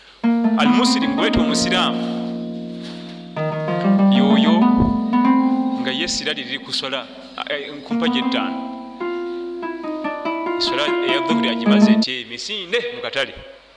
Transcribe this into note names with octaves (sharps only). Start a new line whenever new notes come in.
A#3
A3
B3
C4
C#4
D#4
A#3
F3
D#3
D#3
F3
G3
G3
A#3
A3
A3
B3
B3
C4
A#3
B3
C4
E4
F4
E4
D#4
D4
E4
F4
E4
F4
E4
A#3
G#3
A3